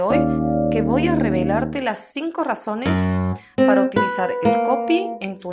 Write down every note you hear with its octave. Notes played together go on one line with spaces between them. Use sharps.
D#2 C#4 D5 F5
F#2
C4
B4
A#3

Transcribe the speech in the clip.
hoy que voy a revelarte las cinco razones para utilizar el copy en tu